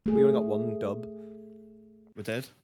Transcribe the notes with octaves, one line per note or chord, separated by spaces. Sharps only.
A3 G#4